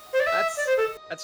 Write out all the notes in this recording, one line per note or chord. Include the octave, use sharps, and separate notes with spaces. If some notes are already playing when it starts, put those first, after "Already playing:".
C5
D5
E5
D5
C5
A4